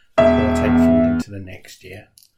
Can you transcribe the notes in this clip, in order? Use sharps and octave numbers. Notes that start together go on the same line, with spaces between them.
E1 E5
E2